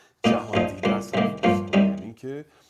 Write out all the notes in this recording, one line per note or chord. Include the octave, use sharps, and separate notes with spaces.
A#2 A#3 D#4
A#1 A#2 F3 D#4
C2 A#2 A#3
C2 C3 D#3 A#3
G2 F3 A#3 F4
C2 C3 G3 D#4